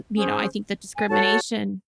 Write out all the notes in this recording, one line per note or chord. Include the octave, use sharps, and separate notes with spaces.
C#4 G#4 C5
G#5
F#4 A4 C#5 A5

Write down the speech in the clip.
you know I think the discrimination